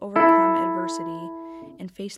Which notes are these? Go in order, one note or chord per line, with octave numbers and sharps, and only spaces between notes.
E4 A4